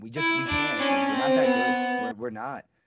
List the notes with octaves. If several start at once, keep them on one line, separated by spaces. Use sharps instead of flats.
E4
D4
C#4
C4
B3